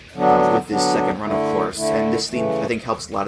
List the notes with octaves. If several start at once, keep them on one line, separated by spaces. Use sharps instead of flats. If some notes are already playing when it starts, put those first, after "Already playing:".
D3 F#3 B3 D4
D3 F#3 B3 D4
D3 A3 E4
D3 A3 E4
C#3 E3 A3